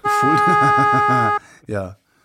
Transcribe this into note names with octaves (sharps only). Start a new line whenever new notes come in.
G#4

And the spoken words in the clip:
Full. ja.